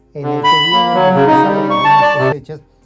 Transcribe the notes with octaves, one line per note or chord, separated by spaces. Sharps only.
D3
B5
A#3
F#3
C#3
D#4
G3
C#6
A5
D5
C3